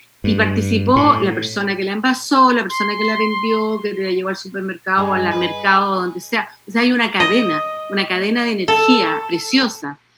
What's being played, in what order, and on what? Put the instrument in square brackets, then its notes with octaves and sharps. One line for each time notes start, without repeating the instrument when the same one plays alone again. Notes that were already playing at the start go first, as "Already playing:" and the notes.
[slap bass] G2
A2
[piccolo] C6
[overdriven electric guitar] G2 [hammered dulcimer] G#4 D#5
[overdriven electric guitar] B4
G#4
[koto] D#5
A4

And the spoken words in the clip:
y participó la persona que la envasó, la persona que la vendió, que la llevó al supermercado, al mercado, donde sea. O sea, hay una cadena, una cadena de energía preciosa,